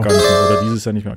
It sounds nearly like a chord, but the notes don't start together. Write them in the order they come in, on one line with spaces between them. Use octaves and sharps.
G#4 E5 C5 D5